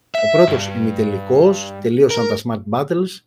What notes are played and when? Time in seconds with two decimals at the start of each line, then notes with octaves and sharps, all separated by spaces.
0.15 E5
0.48 G2
2.10 A#4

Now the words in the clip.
ο πρώτος ημιτελικός, τελείωσαν τα smart battles,